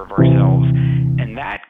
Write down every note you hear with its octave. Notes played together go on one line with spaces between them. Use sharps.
D#2 C3 E3